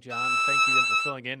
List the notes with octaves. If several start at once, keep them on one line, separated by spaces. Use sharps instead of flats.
E6